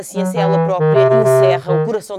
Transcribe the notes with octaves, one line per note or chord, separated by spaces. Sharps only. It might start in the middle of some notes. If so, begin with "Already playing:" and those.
F#3
E3
D#3
C3
C3
C3
D#3